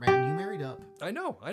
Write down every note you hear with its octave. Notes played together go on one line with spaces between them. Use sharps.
G4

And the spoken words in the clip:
man. You married up. I know, I